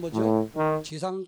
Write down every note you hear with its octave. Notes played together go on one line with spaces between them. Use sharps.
A2
D#3